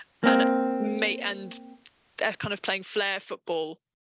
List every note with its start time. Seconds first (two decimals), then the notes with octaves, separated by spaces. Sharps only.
0.24 A#3 C4